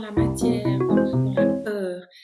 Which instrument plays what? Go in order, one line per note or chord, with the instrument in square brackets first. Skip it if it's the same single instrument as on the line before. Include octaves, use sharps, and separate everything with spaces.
[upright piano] C2 [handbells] E4
[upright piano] B2 F#3 A#3
[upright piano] C3 [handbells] E4
[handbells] F#4
[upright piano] E3 G#3 C4
[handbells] C5
[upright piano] C3
[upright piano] E3 G#3 C4 [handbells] C#5